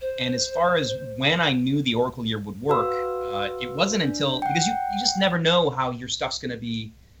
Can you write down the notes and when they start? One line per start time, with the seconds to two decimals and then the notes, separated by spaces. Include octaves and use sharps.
0.01 C5
2.69 F#4 B4 F5 E6
4.04 D4
4.42 F#5 G5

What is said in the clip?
and as far as when I knew the Oracle year would work, uh, it wasn't until because you you just never know how your stuff's going to be